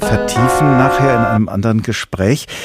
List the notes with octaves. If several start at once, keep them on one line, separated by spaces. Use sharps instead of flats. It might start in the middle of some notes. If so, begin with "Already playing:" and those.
G#3 B3 F#6
D4 F4 F#4 C5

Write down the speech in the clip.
vertiefen nachher in einem anderen Gespräch.